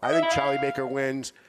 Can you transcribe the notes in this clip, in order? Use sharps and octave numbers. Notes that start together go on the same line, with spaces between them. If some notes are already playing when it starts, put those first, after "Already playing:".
D#5
E5
E4
F5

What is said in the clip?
I think Charlie Baker wins.